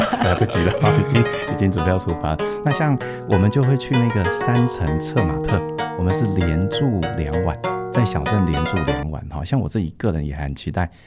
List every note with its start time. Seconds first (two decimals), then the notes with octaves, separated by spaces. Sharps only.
0.23 A#2 F#5
0.54 G#3
0.85 G#3 F5
1.15 G#3 F5
1.25 D#5
1.33 D5
1.42 D#5
1.47 D3
1.78 B3
2.09 D3
2.39 G#3
2.70 F#3 D#5
3.00 B2
3.32 B2 B4
3.63 B2
3.93 A#3 B4
4.10 A#4
4.24 A#3 G#4
4.41 F#4
4.55 A#3 B4
4.87 D#3
5.17 D#3 D#5
5.48 A#3 D#5
5.78 A#3 F#5
6.10 D#3
6.40 A#2 F5
6.72 A#2
7.02 A#2 F#5
7.33 A#2
7.64 F#3 F5
7.95 F#3
8.26 B3 D#5
8.54 B3 F#5
8.65 F5
8.76 D#5
8.87 D3 D5